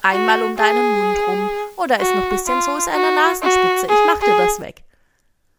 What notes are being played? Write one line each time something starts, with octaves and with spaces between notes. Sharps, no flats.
F#4
G#4
F#4
F4
F#4
F#4
G#4
G#4